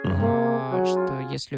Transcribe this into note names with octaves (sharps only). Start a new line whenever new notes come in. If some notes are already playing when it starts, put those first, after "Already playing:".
Already playing: C#4 G#4
A#3
F#3 F#4
F4